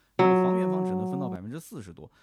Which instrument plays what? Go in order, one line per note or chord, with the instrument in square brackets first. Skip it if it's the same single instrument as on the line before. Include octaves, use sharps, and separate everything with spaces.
[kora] F#3